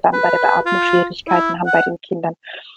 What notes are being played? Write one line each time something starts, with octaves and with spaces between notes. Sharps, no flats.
B4
F4
E4
F#5